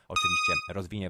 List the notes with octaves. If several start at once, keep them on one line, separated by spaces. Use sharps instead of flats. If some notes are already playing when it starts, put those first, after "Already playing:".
D#6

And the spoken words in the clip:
oczywiście rozwinie